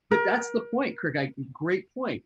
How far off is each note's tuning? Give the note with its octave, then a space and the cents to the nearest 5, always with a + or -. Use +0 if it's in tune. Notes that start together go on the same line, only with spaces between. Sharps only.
A#4 +30